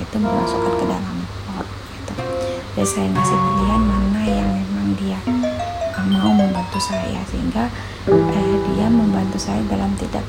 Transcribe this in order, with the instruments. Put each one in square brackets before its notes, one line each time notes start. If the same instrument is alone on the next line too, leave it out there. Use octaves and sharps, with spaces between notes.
[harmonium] F3 A#3 E4 F4 A#4
[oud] C4 F4 F#4
[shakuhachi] G4 [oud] D5
[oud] C#3 [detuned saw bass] F#3 [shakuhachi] C#6
[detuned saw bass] A#1 [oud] F#3
[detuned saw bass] G#1 [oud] B4 [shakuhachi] F5
[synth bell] B3
D#5
F5
E5
F#6
G7
F#5
D5
A#5
B5
E5
[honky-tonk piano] E3 G3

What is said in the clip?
itu dimasukkan ke dalam pot gitu. Jadi saya ngasih pilihan mana yang memang dia uh, mau membantu saya sehingga uh, dia membantu saya dalam tidak